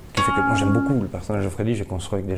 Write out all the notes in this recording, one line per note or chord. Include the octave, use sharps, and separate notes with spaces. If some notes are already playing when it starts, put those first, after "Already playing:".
C#4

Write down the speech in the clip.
Ce qui fait que moi j'aime beaucoup le personnage de Freddy, j'ai construit avec des